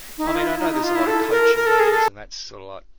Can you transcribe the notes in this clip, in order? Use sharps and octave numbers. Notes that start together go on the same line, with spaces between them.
D#4
E4
F4
E4
D#4
D#4
F4
E4
A4
A#4
A#4
A4
G#4
A4